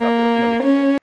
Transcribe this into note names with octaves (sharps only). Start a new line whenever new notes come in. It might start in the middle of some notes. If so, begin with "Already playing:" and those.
Already playing: A#3
C#4